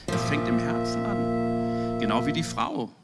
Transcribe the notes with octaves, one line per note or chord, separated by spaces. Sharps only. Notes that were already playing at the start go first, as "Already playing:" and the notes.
A#2 F3 A#3 E5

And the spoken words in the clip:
Es fängt im Herzen an. Genau wie die Frau,